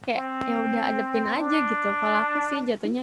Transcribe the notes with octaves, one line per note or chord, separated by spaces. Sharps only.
C4
D4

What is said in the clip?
kayak ya udah adepin aja gitu. Kalau aku sih jatuhnya